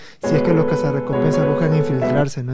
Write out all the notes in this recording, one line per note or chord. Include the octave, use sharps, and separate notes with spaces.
B2 G#3 B3 C#5
B4
A4
B4
B4
B2 G#3 B3 C#5
C#5
B4
A4
B2 G#3 B3 E5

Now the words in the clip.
si es que los cazarrecompensas buscan infiltrarse, ¿no?